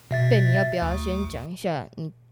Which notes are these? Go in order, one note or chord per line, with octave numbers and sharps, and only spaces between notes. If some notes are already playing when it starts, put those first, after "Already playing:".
B2 E5 A6
D2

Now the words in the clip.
，Ben，，你要不要先讲一下你